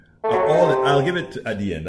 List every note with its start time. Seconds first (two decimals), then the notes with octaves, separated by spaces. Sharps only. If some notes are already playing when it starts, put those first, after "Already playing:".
0.23 A3
0.33 F#3
0.42 A3
0.52 D#4
0.62 C3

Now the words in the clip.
Uh, all I'll give it at the end.